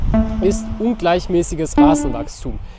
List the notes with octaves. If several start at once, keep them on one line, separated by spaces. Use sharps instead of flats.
A3
D4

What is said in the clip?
ist ungleichmäßiges Rasenwachstum.